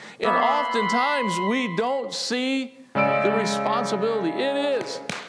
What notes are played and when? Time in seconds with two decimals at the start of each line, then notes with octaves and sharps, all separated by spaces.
0.24 A#3 B3 E5
0.40 B5 C6
2.95 C#3 G#3 D5 E6 D7